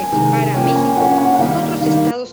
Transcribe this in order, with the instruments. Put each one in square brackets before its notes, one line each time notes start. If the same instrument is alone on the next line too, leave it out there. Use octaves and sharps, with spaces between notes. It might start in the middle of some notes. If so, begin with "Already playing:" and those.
Already playing: [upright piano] G#5
[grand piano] C3 D#3 G#3
[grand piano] F3 A#3 C#4 [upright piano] G5
[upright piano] G#5
G5
[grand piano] F3 A#3 C#4 [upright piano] F#5
[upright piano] F#5
F#5
[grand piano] D#3 G3 A#3 D#4 [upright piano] F5
[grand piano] D#3 G3 A#3 D#4 [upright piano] F5